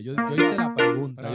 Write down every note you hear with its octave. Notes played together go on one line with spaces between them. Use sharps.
A#3
D4 F4 A#4
A#3
D4 F4 A#4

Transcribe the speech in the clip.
Yo, hice la pregunta.